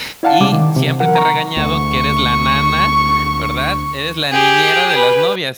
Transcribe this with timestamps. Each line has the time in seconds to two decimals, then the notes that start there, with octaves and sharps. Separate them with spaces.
0.23 E4 D5 F5 F#5 A5
0.40 C3 G3 G#3 C#4 D6
0.53 D#3
0.76 C3
1.00 E3 F#3 A#4 F#5
1.15 A#5 C#6
1.57 D2 C#6
4.31 G4 G#4
4.95 B4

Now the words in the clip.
Y siempre te he regañado que eres la nana, ¿verdad? Eres la niñera de las novias.